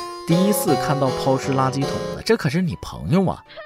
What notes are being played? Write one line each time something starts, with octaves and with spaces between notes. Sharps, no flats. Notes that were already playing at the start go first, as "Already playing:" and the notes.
Already playing: F4
F3 G#3 C#4
C3 F#4
E3 G#3
G2
D3 F3 G#3